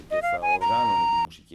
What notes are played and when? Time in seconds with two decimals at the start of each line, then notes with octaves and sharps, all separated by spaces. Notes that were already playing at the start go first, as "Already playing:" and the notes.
0.11 D#5
0.22 F5
0.42 G#5
0.61 A#5